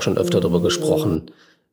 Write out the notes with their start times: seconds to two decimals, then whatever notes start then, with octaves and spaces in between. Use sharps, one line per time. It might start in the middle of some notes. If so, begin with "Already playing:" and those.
0.19 F3
0.78 D#3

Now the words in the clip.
schon öfter darüber gesprochen,